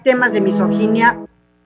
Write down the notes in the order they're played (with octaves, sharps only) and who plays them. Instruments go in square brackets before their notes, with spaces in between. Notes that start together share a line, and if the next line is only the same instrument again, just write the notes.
[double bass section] E3 G#3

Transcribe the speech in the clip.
temas de misoginia